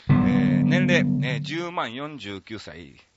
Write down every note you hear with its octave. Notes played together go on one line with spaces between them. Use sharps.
D3 F#3 G3 B3